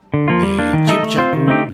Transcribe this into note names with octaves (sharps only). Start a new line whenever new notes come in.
D3
F3 A#3 F4
G3
A#3 D4
D#3
A3 D#4 A4 D#5
A3
C4 F4 C5
D#3
A3 C4 D#4 G4